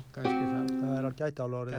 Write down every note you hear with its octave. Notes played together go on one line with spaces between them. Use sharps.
C4 F#4 G4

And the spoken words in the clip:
kannski það. Það er að gæti alveg orðið.